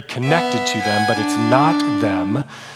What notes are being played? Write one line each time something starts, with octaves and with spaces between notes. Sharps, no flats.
B3 E5
F#5 G#5
D4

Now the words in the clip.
connected to them, but it's not them,